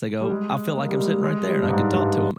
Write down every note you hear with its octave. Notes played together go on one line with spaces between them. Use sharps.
G3
G#3
A#3
G3
G#3
G#3
G3
G2
G#2
G2